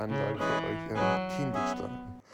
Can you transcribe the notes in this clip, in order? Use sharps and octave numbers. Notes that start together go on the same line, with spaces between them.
C#3
E3 G#3 C#4 G#4 B4 G#5
F#3 G#3 C#4 G#4 B4 G#5
B3 C#4 G#4 E5 G#5